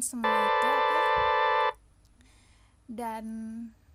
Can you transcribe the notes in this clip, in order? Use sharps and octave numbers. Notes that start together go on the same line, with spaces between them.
A4 B4 C5 D5 A5